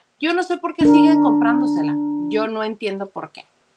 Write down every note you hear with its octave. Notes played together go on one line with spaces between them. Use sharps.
D4 A#4